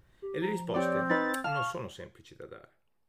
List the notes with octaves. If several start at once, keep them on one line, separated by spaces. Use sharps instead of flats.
G4
F3 A#5
C4 G4 C#5 D5
D#4 B4 A6
F5 A5 F6
C#6